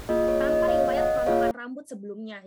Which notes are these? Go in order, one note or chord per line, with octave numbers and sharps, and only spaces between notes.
A#3 F4 G#4 D#5
C#5
D#5
C#5 F5
D#5 F#5
A#3 F4 G#4 C#5 F5